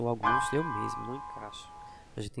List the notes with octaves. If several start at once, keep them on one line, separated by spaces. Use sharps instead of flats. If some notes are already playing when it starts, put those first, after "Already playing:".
G#5 B5 C6 D6 F#6 G6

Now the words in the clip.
o Augusto, eu mesmo não encaixo, a gente